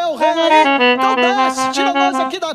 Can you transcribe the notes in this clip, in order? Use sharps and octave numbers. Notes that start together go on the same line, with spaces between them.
D#4
E4
D#4
C#4
B3
C4
B3
C4
C4
C#4
C#4
C4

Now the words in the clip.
é o rei aí? Então desce, tira nós aqui da